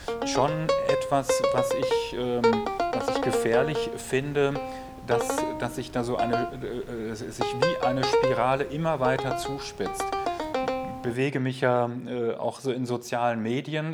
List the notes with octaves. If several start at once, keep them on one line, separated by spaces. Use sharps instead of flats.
A#3
C#4
G#4
C5
C#5
C5
C5
C#5
C#5
C5
C5
A#4
A#4
G#4
G4
F4
C4
C#4
C4
C#4
C4
A#3
A#3
A#3
C4
A#3
C4
C#4
D#4
F4
F4
G#4
C5
C#5
G#4
A#4
C5
A#4
G#4
F4
G#4
G4
G4
G4
F4
D#4
C4
C4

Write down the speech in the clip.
schon etwas, was ich, ähm, was ich gefährlich finde, dass, dass sich da so eine, äh, sich wie eine Spirale immer weiter zuspitzt. Ich bewege mich ja äh, auch so in sozialen Medien.